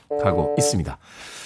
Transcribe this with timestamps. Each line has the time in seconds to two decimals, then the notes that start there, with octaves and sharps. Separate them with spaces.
0.10 D3
0.57 D3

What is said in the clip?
가고 있습니다.